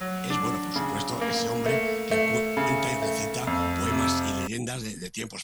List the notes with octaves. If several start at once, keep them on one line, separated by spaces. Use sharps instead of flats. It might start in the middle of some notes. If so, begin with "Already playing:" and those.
Already playing: F#3
D4
C#3
A#3
A3
A3
C#3
A3
F2
C3